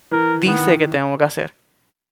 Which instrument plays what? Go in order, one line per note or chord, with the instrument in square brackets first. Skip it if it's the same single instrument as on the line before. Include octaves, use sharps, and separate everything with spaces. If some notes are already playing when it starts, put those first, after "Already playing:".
[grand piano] E3 [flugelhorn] A#4
[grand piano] D#3 [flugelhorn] B3